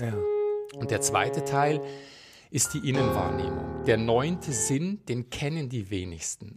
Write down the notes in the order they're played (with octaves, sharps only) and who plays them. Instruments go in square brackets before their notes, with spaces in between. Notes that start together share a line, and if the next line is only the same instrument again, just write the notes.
[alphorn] G#4
C#3
[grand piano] F6
[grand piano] D#1 C#6 [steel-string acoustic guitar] C4 G4 G#4
[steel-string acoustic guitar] A4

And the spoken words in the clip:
Ja. Und der zweite Teil ist die Innenwahrnehmung. Der neunte Sinn, den kennen die wenigsten.